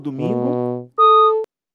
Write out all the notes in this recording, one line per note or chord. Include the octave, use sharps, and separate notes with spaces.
B2
A4 D#6